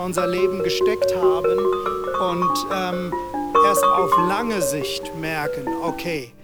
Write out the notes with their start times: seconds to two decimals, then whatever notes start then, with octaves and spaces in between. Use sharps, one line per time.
0.17 C#5 D6 E6
0.38 F#4
0.60 A#4
0.81 F#4
1.02 C#5
1.23 F#4
1.44 A#4
1.58 D6
1.65 F#4
1.73 D#6
1.86 A4 D6 E6
2.04 C5 D6
2.14 C#6 D#6
2.29 F4
2.42 C#6 D#6
2.50 D4
2.70 A4 D6 E6
2.92 C5
3.12 F4
3.34 D4
3.55 A#4 C#6 D#6
3.77 C#5
3.83 C#6 D#6
3.98 G4
4.12 C6 D6
4.18 D#4
4.39 A#4
4.61 C#5
4.81 G4
5.03 D#4
5.25 G#4
5.45 B4
5.67 E4
5.88 C#4